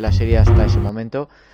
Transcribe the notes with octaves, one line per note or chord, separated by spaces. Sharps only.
F#2
A#2
G2
A#2
G2